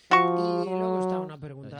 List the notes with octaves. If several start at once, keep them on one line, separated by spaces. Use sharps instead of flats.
F3 F#4 C#6
F#3